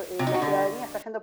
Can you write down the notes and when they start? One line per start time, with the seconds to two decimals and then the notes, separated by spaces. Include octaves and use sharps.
0.19 C3
0.27 D#4
0.34 F#4
0.42 D3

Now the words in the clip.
eh, la ciudadanía está yendo